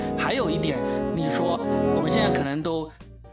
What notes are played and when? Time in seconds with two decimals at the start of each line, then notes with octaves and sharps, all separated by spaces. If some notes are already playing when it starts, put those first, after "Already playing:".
Already playing: F#2 D#3 G#3 B3
0.28 D#2 D#3 G#3
0.71 B2 G#3 C#4 B4
1.14 B2 A#3 C#4
1.56 E2 B2 G#3 C#4 A#4
1.70 D#4
1.84 F#4
1.93 E4
1.99 E2 C#3 F#3 B3 F#4